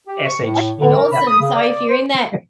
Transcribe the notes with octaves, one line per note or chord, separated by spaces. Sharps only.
G4
C#6
A2
D3
A#4
B5
D#6
C#3
D5
C5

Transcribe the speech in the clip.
That's you know, awesome. So if you're in that